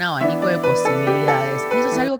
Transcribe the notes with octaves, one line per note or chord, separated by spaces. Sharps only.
E3 B3 D4 E5
D5
B4
A4
G4
A4
B4
E3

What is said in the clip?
abanico de posibilidades. Y eso es algo